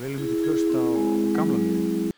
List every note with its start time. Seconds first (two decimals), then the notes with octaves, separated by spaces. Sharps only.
0.18 E4 G#4
0.44 E4 G#4
0.70 C4
0.96 G#3
1.15 G#3
1.35 F#3